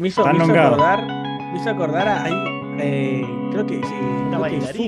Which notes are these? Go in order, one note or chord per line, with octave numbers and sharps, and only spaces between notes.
C#3 G#3 B3 B5
C#3 G#3 B3 B5
G#5
F#5
G#5
C#3 G#3 B3 G#5
C#3 G#3 B3 G#5
F#5
E5
C#5
C#3 G#3 B3
C#3 G#3 B3
C#3 G#3 B3 B4
C#3 G#3 B3